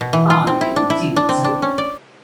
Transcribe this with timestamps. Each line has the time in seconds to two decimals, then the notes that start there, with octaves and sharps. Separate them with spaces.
0.01 B2
0.13 E3
0.30 F4
0.47 C4
0.61 E4
0.76 D4
0.90 E4
1.16 D4
1.29 C4
1.44 D4
1.62 C#4
1.78 D5